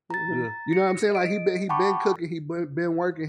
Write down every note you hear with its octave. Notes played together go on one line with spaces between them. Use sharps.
A#5 A6
A#6 C#7
D#5 D7
F#5 G5 A5 B5 C#6 D6